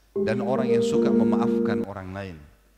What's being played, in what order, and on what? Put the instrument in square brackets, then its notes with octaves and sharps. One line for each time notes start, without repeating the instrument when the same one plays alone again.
[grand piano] G#3 [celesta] G4
[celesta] F5
[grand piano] A#3
[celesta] A#4
[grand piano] A#3 [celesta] F4
[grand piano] G#3
A#3
[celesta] F4
F4